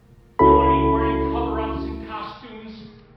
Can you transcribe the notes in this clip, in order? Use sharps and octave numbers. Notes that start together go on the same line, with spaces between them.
C#2 C#4 E4 F#4 A4 B5